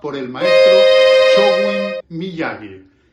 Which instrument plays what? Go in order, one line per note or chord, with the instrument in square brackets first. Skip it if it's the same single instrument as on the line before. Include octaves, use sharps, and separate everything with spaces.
[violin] C5 D#5